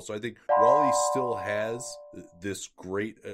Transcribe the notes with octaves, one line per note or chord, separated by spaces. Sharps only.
D5 F5 F#5 A5 B5 C6